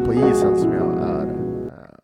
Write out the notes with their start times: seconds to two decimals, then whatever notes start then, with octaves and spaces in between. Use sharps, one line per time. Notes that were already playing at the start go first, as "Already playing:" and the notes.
Already playing: C#2 B2 F#4
0.17 G#4
0.22 C#2 F#4
0.42 F#4
0.62 B2 E4
0.81 F#4
1.00 C#2
1.39 B2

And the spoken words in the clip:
på isen som jag är eh,